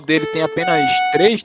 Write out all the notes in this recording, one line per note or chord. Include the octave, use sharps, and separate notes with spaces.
A4
F#5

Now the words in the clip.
dele tem apenas 3